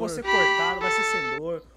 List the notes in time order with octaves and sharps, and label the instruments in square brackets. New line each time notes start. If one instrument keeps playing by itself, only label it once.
[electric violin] G4 B5
A4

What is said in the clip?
vou ser cortado, vai ser sem dor.